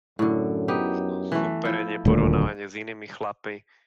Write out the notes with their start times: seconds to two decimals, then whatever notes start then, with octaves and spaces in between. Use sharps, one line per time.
0.19 F#2 A2 D3
0.68 B3 D#4 G4
1.32 E3 A3
1.65 F3 E4
2.06 D#1 D2 A#2 A3